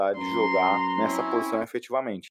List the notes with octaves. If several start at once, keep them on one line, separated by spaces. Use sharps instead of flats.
F#2 B4 A#5 C6
C4 C#4 E4